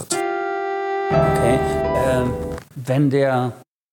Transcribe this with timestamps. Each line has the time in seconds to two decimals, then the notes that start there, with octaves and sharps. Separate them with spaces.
0.11 F4 G4 F5
1.10 E1 D2 E5
1.84 B4